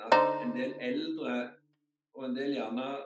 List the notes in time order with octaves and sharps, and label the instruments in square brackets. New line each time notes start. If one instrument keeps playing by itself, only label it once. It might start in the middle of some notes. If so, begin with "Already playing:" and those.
[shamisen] D3 D#4 C5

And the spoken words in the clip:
At en del eldre og en del gjerne